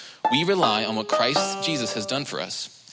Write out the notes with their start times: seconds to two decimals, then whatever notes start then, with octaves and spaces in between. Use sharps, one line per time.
0.25 A5
0.63 G#4
1.12 D#5
1.36 G3